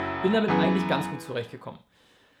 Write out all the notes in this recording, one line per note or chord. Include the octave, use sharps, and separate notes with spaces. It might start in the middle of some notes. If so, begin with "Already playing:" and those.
Already playing: F#1 F#2 F#3 E4
F#2 E3 B3 G#4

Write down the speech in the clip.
bin damit eigentlich ganz gut zurechtgekommen.